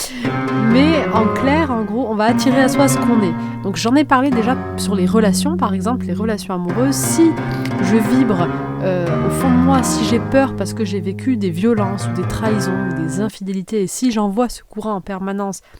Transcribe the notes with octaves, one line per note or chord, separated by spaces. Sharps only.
C3 C4
C3 C4
F2 F3
F#2 F#3
G#2 G#3
F2 F3
A#2 A#3
C#3 C#4
C3 C4
C4
A#2 A#3
F#2 F#3
C2 C3
A#2
C2 C3
A#2
C3
A#2
C2 C3
C#2 C#3
D#2 D#3
F2 F3
D#2 D#3
G#2
A#2
A#2
G#2
C2 C3